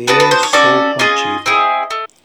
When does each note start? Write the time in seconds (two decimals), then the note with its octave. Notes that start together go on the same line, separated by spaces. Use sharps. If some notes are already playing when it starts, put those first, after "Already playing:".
0.07 B3 D4 F#4 B4
0.20 B4
0.31 C5
0.43 C#5
0.53 C#4 F#4 A4 D5
0.99 C#4 F4 G#4 D#5
1.46 C4 E4 G#4
1.91 A3